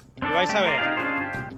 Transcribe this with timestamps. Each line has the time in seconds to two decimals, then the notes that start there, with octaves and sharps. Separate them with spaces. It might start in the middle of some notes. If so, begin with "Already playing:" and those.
0.22 C4 D4 A4 D5
0.49 A3 G4
0.66 A#4 C5 D5
0.78 D#4 F4 G4 G#4 F5
0.97 C#4 D4 F4 G#4 C5
1.21 G4